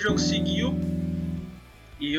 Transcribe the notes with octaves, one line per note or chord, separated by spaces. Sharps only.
E2 F#3 D4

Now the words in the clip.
jogo seguiu e,